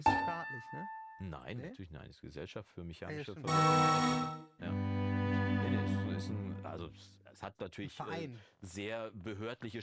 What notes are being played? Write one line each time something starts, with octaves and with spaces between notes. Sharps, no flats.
A5
D#3 B3 G5 C#6 E6 A#6
G2 B3